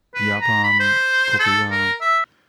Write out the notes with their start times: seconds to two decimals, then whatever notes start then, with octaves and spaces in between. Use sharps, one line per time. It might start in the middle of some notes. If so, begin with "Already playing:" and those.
0.15 B4
0.41 A#5
0.64 B5
0.80 C5
1.40 A4
1.71 A#4
2.01 E5